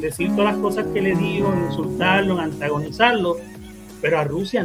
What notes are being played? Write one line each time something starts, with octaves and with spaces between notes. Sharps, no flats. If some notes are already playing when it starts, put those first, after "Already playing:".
G#3 C#4
F#4
F#4
F#4
D#3
C#4
E3 F#3
F#3
G#2 C#3
G#2
G#2
F#3
G#2 D#3
F#3